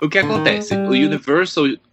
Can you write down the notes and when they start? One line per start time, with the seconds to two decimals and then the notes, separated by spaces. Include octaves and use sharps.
0.22 D3
0.35 D#3
0.47 G#3
0.71 G3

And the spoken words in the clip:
O que acontece? O Universal